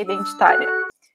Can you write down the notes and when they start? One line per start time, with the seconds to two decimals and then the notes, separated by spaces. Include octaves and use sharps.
0.06 D4 E6
0.24 E6
0.44 F#4 A4 F#6
0.62 F#6